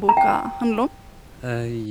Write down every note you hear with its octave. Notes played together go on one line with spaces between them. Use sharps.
A#5
G5